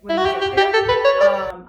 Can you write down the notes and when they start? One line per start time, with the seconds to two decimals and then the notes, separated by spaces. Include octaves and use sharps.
0.09 E4
0.17 F#4
0.26 G4
0.41 G4
0.57 G4
0.74 A4
0.89 B4
1.05 C#5
1.21 D5